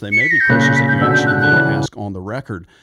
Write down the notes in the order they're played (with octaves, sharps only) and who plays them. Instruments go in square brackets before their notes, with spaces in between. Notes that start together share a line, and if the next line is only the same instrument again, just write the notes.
[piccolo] C#7
B6
A#6
G6
[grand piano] A#2 C#3 [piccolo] F#6
[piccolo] A#6
B6
G6
[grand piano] B2 D3 [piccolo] E6
[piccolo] G6
F#6
[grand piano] D3 [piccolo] F#6
[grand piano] C#3 E3